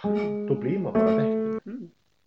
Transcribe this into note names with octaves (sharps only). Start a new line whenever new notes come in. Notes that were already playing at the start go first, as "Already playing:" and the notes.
G#3
A3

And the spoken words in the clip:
Mm. Då blir man bara bättre. Mm.